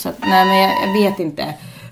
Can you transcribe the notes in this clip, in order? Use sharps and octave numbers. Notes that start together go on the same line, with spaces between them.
A#5 B5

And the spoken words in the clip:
Så att, nej men jag, jag vet inte.